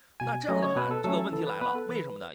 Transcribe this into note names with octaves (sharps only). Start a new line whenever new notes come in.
B2 G#5
F#3 A3 C#4 D#5
C#5
B2 B4
A4
F#3 A3 C#4 A4
E3 A4
B4
B3 B4
A4
E3 B4